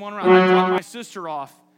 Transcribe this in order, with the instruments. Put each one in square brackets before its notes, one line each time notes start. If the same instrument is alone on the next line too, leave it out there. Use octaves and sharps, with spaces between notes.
[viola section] F#3